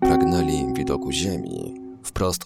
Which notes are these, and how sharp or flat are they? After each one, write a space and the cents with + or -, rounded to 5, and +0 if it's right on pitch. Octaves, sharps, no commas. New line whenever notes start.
C4 +15 F#4 +0 G5 -35